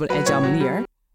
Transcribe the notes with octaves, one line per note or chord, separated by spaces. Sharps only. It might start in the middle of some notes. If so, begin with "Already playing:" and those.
F#3 B4
A2 C#5
F#3
G3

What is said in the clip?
een agile manier.